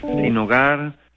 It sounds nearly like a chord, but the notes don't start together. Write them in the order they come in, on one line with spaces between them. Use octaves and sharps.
D4 B3 D3 G#3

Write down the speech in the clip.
sin hogar,